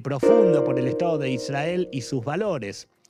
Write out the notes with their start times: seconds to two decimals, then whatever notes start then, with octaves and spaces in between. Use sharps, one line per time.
0.23 D4 D#4 F4 A#4 C5 D5